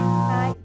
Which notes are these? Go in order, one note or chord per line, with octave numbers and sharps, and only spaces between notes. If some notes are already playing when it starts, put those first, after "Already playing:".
Already playing: A#2 F3